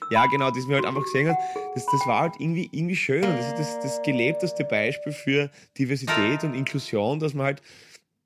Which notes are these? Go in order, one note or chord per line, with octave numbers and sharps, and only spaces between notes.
E6
B5
F#4
G4
F#5
G#4
B5
G5
A#3 D5
D#4 F4 A4 A#4 E5 F5